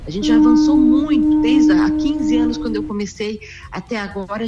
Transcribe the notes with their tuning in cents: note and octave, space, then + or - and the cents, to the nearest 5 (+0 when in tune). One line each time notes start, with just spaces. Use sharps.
D#4 -35